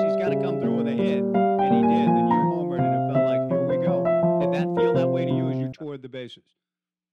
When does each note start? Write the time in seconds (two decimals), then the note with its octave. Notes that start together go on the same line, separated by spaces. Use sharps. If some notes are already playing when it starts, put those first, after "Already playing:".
Already playing: G3 E5
0.26 C#3
0.63 A#2
0.99 G3
1.34 G3 F5
1.59 G5
1.70 A#2
1.83 G#5
2.06 F3 G#5
2.31 A#5
2.43 F3
2.78 C3 F5
3.15 C3 E5
3.50 F3 C#5
3.69 C5
3.86 F3 C#5
4.05 E5
4.23 F3 E5
4.40 C#5
4.58 F3
4.77 A#4
4.94 C3 C5
5.30 C3